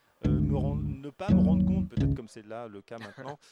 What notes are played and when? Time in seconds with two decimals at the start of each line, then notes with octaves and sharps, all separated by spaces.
0.24 G#1 D2
1.28 G1 D#2 F#3
1.97 G#1 C#2